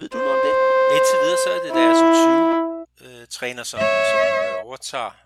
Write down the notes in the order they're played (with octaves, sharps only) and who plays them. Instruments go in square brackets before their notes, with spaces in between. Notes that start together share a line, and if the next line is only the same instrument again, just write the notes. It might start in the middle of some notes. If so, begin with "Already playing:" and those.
[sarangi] C5
E4
[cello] C#5 E5